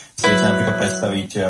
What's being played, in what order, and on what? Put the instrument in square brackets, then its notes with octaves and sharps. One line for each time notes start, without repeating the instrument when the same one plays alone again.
[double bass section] F#3 [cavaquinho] E4 B4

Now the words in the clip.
Si viete napríklad predstaviť